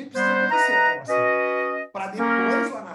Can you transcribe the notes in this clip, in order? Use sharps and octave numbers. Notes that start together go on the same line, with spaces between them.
G3 B3 C5
B4 D#5 E5 F#5 A#5
C#4 F#4 B4 D#5
A#3 C#4 A#4